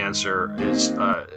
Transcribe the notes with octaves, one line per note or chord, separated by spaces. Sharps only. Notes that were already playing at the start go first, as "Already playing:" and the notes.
Already playing: D#3 G#3
D#2 D#3 A#3 C4 D#4